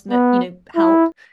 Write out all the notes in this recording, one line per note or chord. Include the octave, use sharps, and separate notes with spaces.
B3
E4